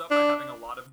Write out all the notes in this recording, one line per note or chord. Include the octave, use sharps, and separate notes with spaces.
D4